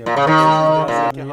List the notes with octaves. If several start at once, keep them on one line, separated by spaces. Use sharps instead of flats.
A#2
C#3
D#3
A#2